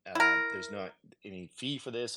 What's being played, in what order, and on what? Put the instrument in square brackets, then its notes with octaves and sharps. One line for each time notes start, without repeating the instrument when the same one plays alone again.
[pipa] E4 A#4